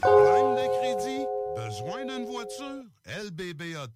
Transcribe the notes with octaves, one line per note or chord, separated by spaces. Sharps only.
G#4 C5 F#5